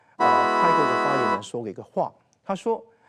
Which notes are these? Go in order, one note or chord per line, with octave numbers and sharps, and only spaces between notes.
G#3 B3 E4 F#4 B5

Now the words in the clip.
呃派过一个发言人说过一个话，他说